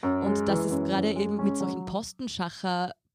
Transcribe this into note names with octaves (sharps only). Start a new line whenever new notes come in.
F#2
G#3
E3
F#2
F#2
G#3
C#4
F#3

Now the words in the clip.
Und das ist gerade eben mit solchen Postenschacher